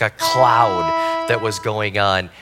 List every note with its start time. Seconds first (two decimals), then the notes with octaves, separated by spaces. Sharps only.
0.21 E4 E5 B5